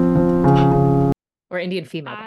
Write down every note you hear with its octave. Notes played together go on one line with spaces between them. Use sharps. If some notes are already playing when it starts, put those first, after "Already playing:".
Already playing: F3 C4
F3
C#3
C#3